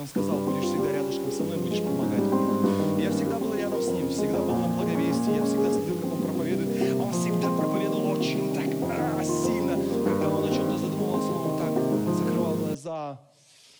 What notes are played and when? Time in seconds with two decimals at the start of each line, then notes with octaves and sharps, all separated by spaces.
0.16 G2
0.31 G3
0.47 C4
0.62 F4
0.78 G3
0.94 C#4
1.09 F4
1.24 G#4
1.39 G2
1.55 F3
1.71 G#3
1.86 C#4
2.02 G#2
2.17 G3
2.32 C4
2.48 G#2
2.63 G2
2.79 D#3
2.94 A#3
3.10 C#4
3.25 G3
3.41 C4
3.56 F4
3.72 A#4
3.87 F2
4.03 C#3
4.18 G#3
4.33 F2
4.49 A#2
4.64 F3
4.79 G#3
4.95 C#4
5.10 A#2
5.27 G#3
5.41 C#4
5.58 G#4
5.73 G2
5.88 F3
6.04 C4
6.19 G2
6.35 C3
6.50 G3
6.65 A#3
6.81 C3
6.97 A#2
7.12 F3
7.28 G#3
7.43 C4
7.58 D#3
7.74 G3
7.90 A#3
8.04 D#3
8.20 C3
8.35 G3
8.51 C#4
8.66 C3
8.82 F2
8.97 D#3
9.12 A#3
9.28 F4
9.43 F2
9.59 C#3
9.75 G3
9.90 A#3
10.06 G2
10.21 D#3
10.37 G3
10.52 C4
10.67 G#2
10.83 D#3
10.98 G#3
11.14 C4
11.29 C3
11.45 D#3
11.60 A#3
11.76 C3
11.91 G#2
12.06 F3
12.22 A#3
12.38 G#2